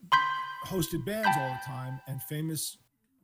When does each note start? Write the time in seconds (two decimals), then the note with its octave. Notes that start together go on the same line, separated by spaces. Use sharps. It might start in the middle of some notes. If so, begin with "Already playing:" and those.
0.12 B5 C6 G6 B6
1.23 G5 A5 B5 G6 B6